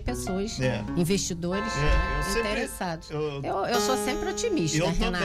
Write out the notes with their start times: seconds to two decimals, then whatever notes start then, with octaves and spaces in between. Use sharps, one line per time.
0.08 B2
0.27 F5
0.63 G#2
0.88 C#3
1.52 D#2 C5 A5 E6
3.74 G#3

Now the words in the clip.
pessoas, é. investidores é, né? interessados. Sempre, eu, eu, eu, sou sempre otimista. Eu Renata.